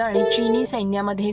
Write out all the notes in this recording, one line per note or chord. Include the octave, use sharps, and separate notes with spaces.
G4 A4 A#4 E5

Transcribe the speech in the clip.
आणि चीनी सैन्यामध्ये